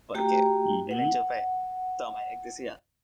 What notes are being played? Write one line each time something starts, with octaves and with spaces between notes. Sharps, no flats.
A3 F#4 G4 G5 A#5
F#5